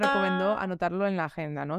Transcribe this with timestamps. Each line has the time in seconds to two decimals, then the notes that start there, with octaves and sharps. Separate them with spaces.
0.03 C#4